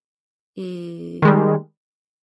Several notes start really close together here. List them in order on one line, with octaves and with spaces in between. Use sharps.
D#3 G#3 G3